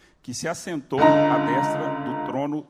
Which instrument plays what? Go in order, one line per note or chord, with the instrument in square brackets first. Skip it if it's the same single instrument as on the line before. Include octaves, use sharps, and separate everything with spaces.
[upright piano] C#2 D3 D#5 A#5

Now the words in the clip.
que se assentou à destra do trono